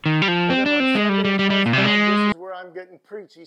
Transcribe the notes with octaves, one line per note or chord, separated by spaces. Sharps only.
D#3
G3
F3
C4
D4
C4
G#3
G3
G3
G3
G3
A#2
C3 G3
G#3